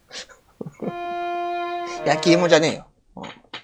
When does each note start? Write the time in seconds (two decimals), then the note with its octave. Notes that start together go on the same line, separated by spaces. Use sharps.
0.85 F4
2.00 D#3